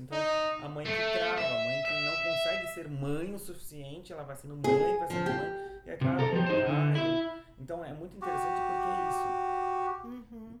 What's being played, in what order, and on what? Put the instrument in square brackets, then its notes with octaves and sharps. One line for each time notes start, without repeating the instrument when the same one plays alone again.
[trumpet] D#4
[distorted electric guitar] A3
E5
E5
[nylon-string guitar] G#4
F3
G4
[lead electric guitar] C3
A4 A#5
F3 G4
D#4 C5
D3
E4 E5
[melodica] F#4 G4